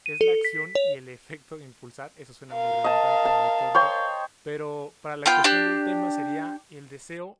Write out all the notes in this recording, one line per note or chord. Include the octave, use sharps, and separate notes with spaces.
D#7
A4
B6
C#5
A#4 F5
D#5 A5
A5
C#5 G5 C6
B3 F4 G5
D4 G4